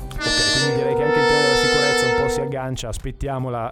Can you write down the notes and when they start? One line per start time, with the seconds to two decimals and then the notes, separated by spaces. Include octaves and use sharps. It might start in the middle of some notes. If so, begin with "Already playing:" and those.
0.20 A#3 D4 D#4
0.60 B3 A#4
1.00 A4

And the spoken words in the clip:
Ok, quindi direi che anche il tema della sicurezza un po' si aggancia, aspettiamo la,